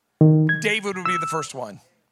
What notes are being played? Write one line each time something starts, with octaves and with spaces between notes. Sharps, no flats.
D#3
G#6
E6